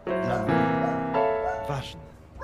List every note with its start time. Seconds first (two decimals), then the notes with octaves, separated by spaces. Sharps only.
0.07 F#3 E4 C5
0.47 C3 E3 A#3
1.14 A4 C#5 E5 F5 A5 B5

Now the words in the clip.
dla mnie ważny.